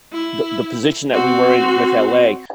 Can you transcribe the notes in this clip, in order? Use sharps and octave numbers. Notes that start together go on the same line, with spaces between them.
E4
C4 F#4